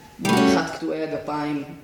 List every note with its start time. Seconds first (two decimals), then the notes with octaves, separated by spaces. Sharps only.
0.25 G3
0.29 A3
0.33 F#4
0.37 C#4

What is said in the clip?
בריכת קטועי הגפיים,